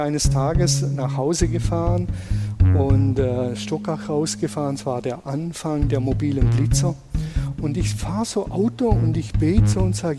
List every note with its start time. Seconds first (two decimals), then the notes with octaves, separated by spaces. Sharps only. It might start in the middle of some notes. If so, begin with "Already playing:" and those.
0.25 C#3
0.55 C#3
1.42 A#2
1.64 G#2
1.87 G#2
2.08 F#2
2.31 G#2
2.60 F#2
2.90 G#2
3.19 G#2
5.82 A#2
6.11 G#2
6.41 A#2
6.71 C#3
7.15 D#3
7.36 C#3
7.58 A#2
7.80 G#2
8.02 G#2
8.47 A#2
8.91 A#2
9.13 G#2
9.34 G#2
9.57 G#2
9.79 G#2